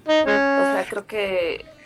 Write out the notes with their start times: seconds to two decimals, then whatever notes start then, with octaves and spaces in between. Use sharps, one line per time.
0.09 D#4
0.26 G#3 C#4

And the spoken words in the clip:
O sea, creo que.